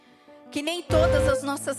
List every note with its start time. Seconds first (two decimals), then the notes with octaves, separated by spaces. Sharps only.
0.90 B1 E2 G#2 C5